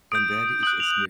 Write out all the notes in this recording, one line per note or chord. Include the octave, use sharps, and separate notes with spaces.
D#6 G6 D7
D#6 F#6 F#7
F7